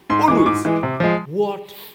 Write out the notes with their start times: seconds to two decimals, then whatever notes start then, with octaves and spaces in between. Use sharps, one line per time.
0.10 G#2 C6
0.28 E3 G#3 D6
0.37 C#6
0.46 G#2 D6
0.65 E3 G#3
0.83 C3
1.00 F3 G#3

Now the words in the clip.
always. What